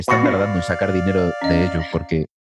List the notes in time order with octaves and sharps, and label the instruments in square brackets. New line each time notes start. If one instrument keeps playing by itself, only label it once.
[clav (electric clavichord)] B2 F#4 [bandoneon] D5 F5
[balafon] C#4 D#5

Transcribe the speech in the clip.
están tardando en sacar dinero de ello, porque